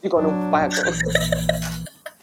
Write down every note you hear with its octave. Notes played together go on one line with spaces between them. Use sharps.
F#3 D4
A#1 E3